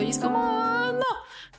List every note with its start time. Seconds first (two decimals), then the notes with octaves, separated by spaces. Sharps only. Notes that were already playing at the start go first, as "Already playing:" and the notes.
Already playing: D3 A3 B3 C4 D4 G4
0.22 B3